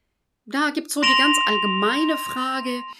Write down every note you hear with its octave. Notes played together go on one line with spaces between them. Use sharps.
C6 A#6 D7 E7 F7 G7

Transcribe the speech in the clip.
Da gibt's so die ganz allgemeine Frage,